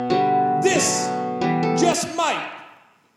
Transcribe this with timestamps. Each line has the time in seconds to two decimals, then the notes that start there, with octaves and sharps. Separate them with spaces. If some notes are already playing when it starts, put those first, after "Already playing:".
Already playing: B2
0.10 D3 G3 B3 F#4
0.76 B2 F#3 A3
1.41 E3 G3 B3 G4
1.63 A4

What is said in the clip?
this just might